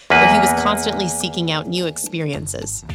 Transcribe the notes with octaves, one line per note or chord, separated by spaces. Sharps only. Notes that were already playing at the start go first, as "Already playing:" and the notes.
E2 A#3 B4